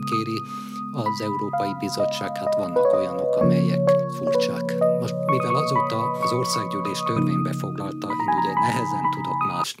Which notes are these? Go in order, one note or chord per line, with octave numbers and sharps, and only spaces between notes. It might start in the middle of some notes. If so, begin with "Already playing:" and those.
Already playing: C#3 G#3 B3 D#6
D#6
B5
F5
D#5
D#5
B4
C#5
D#5
C#3 F3 A#3 C#5
C#5
C#5
B4
D#5
C#6
D#6
C#6
B5
C#6
C#6
D#6
C#6
C#3 F3 A#3 D#4 D#6
B5
A#5
G#5
A#5
B5
B5
D#6